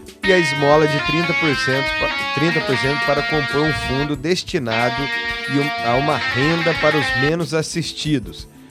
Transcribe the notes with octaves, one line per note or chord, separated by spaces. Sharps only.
D#4
F4
C#4
C4
D#4
C#4
A#3
G#3
A#3
A#3
C4
C#4
C4
C#4
C4
C#4
C4
C#4
C4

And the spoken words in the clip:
e a esmola de 30%, 30 para compor um fundo destinado a uma renda para os menos assistidos.